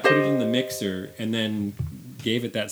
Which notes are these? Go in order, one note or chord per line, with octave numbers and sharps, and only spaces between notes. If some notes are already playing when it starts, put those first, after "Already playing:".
G4 C5 D#5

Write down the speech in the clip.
put it in the mixer and then gave it that